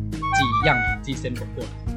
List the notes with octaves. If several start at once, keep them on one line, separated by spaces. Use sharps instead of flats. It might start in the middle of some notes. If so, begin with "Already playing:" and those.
C#6
G5
C#6
D6
F#5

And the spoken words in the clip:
寄样品、寄 sample 过来。